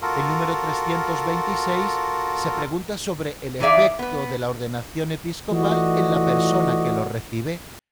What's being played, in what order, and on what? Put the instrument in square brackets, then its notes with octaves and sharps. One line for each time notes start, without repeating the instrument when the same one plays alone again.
[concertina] F4 F#4 A4 A#4
[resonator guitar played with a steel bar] E3 D#4 G#4 D5 E5 F5
B3 B4
[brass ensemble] E3 A3 F4 F#4 D5 D#5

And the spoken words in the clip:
El número 326 se pregunta sobre el efecto de la ordenación episcopal en la persona que lo recibe.